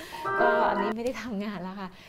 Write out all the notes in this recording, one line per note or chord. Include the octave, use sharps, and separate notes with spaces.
A#5
G4 E5 G5
G#3 F4 G#4
B3
A#5 B5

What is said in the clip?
ก็อันนี้ไม่ได้ทำงานแล้วค่ะ